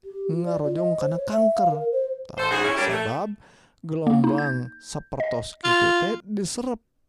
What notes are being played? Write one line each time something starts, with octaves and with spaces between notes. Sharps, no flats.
G4
F4
D5
F4
D#5
C5
C#5
E5
F5
A#4
C5
A4 C5
G#2 C#3 F#4 G#4
C#4 E4
G2 D3 G3 A#3 C#4 G4
A3
A#3
D#4
G6
D#5
F4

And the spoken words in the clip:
ngarojong karena kanker. Tah sabab gelombang sepertos gitu teh diserap